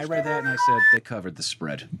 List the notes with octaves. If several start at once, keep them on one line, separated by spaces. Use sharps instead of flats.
E5
A#4
G6
B5
A6